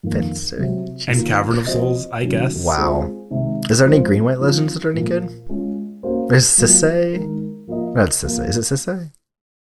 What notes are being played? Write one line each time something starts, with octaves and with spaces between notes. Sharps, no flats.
F2 D#3 A#3
C3 F#3 C4 F#4
D#3 A#3 F4 A#4
F3 C4 F#4 C5 D#5
C3 D#3 F#3 C#4 F#4
G#3 C4 F4 G#4 C5
C3 D#3 G#3
F3 G#3 C4 F4 C5
F3 C4 D#4
A#2 F3 A#3
G#3 C#4 F4
A#3 C#4 F#4 C5
F#3 A#3 F4
D#3 G#3 D#4 A#4
F3 A#3 F4 A#4 D#5
F3 A#3 F4